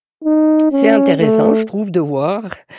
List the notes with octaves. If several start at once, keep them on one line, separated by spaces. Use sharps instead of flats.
D#4
C#4
A3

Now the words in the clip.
c'est intéressant, je trouve, de voir,